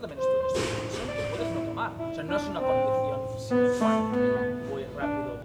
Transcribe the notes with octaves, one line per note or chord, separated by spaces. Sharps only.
C5
D5
E4
E4
D4
C4
B3
A3
B3
D4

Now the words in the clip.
también es tu, es decisión que puedes no tomar. O sea, no es una condición sine qua non el voy rápido,